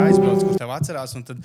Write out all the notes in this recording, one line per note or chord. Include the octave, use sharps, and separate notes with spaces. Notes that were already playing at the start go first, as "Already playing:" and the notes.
Already playing: E3 G3
F#3